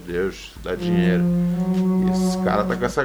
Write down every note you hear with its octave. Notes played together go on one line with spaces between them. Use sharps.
F3
F#3